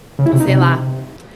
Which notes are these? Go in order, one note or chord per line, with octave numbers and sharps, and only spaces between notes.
C#3
E4
C3
D#4
C3